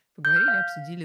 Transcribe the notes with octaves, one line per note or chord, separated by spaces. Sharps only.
G6
F6
F5